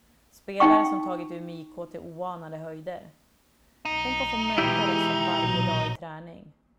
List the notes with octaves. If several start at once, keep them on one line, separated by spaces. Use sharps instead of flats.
D#4 G5 C#6
B1 D#4
B2 E3 G#3 E4 G4
A#1 B2 F#3